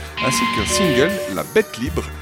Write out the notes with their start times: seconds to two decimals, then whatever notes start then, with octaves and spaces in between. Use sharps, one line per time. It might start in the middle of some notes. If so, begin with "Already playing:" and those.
0.18 F#2 G#3 A#3 C6
0.68 F#4 D5